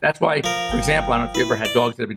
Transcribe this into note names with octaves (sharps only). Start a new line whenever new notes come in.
F3 A#4
G1 G5
E4 B4
D5 D7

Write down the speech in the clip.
That's why, for example, I don't know if you ever had dogs that have been